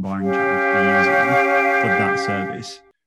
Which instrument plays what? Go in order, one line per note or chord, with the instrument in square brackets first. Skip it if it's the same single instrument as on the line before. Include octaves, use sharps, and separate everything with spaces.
[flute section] C#4 G4 F5